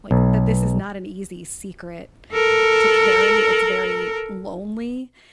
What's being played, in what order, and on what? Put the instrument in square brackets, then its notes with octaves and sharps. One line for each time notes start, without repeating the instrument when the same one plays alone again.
[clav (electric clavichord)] B1
[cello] A4 A#4